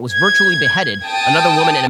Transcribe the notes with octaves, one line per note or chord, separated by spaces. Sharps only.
G#6
G5 A5 D#6